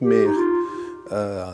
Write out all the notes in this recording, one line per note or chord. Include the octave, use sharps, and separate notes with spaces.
G4
D#4
F4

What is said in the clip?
meer uh,